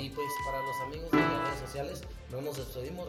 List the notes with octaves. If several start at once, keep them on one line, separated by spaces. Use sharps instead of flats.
B5
D3 E3 E4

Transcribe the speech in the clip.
Y pues para los amigos de las redes sociales, no nos despedimos.